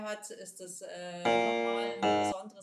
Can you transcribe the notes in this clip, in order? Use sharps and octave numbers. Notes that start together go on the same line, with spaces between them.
A#2
G#2